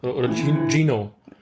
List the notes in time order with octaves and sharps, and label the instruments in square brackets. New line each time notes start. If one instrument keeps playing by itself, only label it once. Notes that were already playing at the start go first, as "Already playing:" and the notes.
[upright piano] E3
D3
E3